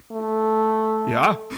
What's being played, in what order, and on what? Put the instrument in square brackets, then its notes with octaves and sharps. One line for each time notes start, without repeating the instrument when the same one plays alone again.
[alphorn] A3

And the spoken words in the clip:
Ja.